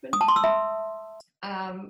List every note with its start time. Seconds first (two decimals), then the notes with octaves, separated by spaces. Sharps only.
0.13 D#6
0.21 A5
0.28 C6
0.36 E6
0.44 E5